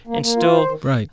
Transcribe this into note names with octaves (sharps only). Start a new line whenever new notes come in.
A#3
A#3
F4
C5
D#3